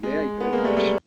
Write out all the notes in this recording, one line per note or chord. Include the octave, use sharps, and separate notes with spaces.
G#3
B3
G#3 A#3
G3 A3
G3 A3